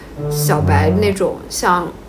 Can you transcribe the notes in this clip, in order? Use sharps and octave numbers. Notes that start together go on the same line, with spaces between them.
D3
F#2